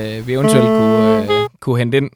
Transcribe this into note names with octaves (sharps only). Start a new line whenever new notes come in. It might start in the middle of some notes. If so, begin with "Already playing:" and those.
A3
G#4